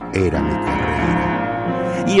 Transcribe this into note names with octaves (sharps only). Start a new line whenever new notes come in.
A#1
G#2 F3
A#1
G#2 F3
A#2
F#3 C4
A#2